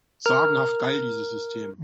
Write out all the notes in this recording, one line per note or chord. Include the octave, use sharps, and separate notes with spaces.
A#4 F6